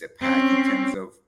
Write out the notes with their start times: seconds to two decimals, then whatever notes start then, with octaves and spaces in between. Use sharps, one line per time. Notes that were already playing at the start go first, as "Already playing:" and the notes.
0.21 C4 C#4